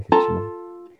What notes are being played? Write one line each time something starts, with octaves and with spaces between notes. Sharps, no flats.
F4 A4 A5 A#5